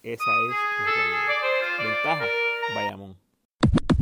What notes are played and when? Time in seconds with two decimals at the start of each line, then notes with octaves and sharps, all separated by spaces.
0.20 D#6
0.50 G#4
0.86 A4
1.10 G#4
1.28 D5
1.43 C5
1.62 F4
1.78 D5
2.20 A#4
2.62 A#5